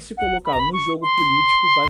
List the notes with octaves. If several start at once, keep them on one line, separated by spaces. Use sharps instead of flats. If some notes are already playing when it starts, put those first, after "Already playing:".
F#5
B5
A#5
B5
C#6
C6